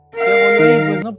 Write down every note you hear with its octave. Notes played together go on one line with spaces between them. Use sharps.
A#4 F5
D#3